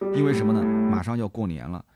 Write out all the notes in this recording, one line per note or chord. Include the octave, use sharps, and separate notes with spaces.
G3
A2
A2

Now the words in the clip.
因为什么呢？马上要过年了。